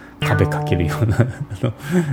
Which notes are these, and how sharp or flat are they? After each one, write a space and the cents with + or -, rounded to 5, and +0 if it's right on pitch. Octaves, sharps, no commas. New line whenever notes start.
D3 +25